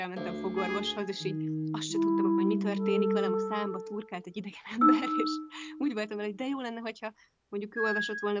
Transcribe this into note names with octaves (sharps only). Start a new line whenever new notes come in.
D2
G#4
D#3
G3 E4
A4
D#4 E6
G#6